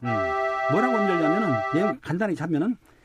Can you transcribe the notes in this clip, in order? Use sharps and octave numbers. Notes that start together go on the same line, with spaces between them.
G4 E5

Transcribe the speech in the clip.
음. 뭐라고 언저냐면은 내용 간단히 잡면은